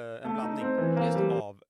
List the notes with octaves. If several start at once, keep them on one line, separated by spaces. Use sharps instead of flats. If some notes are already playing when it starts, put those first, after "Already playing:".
A3
D#4
C4
E3
A#3
G3